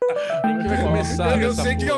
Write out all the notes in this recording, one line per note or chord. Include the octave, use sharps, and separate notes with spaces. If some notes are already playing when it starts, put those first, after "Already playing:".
B4
D5
E5
A3 G5
E2
E3
E2
A3
E2